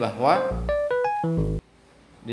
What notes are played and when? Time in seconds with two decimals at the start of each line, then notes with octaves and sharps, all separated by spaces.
0.36 C5
0.51 A#1
0.69 D5
0.91 B4
1.04 G#5
1.24 E3
1.37 G#1